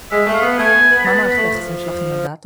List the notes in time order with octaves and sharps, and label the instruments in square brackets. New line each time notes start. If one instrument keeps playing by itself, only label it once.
[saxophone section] G#3 [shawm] E5
[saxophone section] A3
[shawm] F5
[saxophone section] B3
[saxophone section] A3 [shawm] G#5
[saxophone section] B3
B3
[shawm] B5
[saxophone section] B3 [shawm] A5
[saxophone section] B3
[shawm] B5
[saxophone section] A3
F3